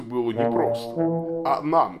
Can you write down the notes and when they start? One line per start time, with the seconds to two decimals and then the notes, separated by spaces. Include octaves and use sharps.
0.37 A#2
0.97 E3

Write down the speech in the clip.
было непросто. А нам